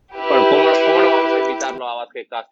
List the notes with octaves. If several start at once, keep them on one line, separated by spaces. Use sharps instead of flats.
E4 G4 B4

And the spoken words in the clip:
Bueno, ¿cómo, ¿cómo, no vamos a invitarlo a Basket Cast?